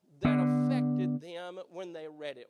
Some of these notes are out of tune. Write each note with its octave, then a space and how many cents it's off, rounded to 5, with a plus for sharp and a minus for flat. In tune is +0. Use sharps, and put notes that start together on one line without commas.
D3 +0 B3 +0